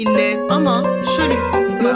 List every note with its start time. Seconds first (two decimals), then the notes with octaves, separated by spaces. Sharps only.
0.06 C5
0.15 B3 C#5
0.32 G#4
0.49 F#3 D5
0.67 F#3
0.84 B3 C5
1.01 B3
1.07 C5
1.19 E2 A#4
1.31 B4
1.36 B3
1.53 A#3 G4
1.70 G3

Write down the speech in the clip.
ille ama şöyle bir sıkıntı var.